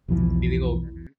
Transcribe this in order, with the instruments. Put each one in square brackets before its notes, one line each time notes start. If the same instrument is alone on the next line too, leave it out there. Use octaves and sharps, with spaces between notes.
[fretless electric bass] B1 E2 E3 F3